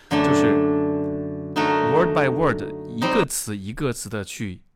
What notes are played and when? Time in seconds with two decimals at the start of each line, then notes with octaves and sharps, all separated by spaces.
0.11 F#2 D3 A3 D4
1.56 D3 A3 D#4 F#4 A#4
3.02 G3 C4 D#4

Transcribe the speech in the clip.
就是 word by word 一个词一个词的去